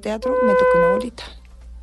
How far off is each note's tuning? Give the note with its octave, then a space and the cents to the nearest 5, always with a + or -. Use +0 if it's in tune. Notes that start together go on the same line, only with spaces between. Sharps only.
B4 +40